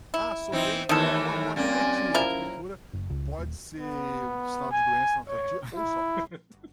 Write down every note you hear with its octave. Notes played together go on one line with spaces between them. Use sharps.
E4
E3 C4 D#4
D#2 D#3 E3 A3 E4 A4
F#2 A#3 C4 D5 G#5
F3 E4 A#4
F#1
C#2
D#1
B3
G#5
C#5
E4